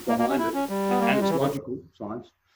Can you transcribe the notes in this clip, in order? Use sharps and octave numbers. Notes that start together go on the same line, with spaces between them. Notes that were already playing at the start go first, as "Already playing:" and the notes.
A#3
A#3
C#4
E4
C#4
G3
B3
A#3
G#3
G3
E3
C#3